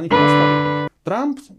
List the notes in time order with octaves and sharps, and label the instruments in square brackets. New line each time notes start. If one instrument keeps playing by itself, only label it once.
[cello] D3 B4